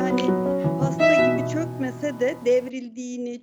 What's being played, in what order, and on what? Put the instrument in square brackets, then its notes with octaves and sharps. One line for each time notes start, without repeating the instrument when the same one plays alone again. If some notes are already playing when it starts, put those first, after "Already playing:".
Already playing: [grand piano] F#3 D#4
B3
F#3
C#4
E3
E3
[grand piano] D#4 [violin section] E5
[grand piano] B2
B2